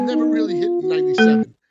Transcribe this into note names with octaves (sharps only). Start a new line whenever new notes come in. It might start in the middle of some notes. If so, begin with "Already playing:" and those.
Already playing: B3 B4
D#4
F4
F#4
A3 A4